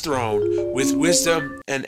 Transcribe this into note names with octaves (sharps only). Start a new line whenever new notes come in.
G#2
G#4
F4
D5
C#4
C4
C5
D6
A6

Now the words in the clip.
throne with wisdom and